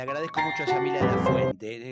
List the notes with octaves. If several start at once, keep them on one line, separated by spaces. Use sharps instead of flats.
C#6
G5 A#5 A6 C7
F#4 G4 F#5 A5
A1 F2 G3 G4 B4
C3 C5